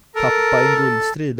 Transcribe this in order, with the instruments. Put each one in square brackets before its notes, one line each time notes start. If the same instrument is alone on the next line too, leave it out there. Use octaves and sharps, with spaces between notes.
[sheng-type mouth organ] A4 [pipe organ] A#4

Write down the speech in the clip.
tappa en guldstrid